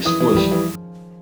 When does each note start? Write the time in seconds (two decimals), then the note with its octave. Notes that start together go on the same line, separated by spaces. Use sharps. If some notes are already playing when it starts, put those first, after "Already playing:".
0.05 E3 D#6
0.20 E3
0.36 G3
0.52 E3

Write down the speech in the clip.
esposa?